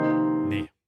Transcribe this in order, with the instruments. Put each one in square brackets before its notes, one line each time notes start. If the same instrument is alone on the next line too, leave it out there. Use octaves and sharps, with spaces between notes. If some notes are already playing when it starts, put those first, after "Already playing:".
Already playing: [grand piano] C3 F3 [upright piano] D#3 A#3 D#4 C5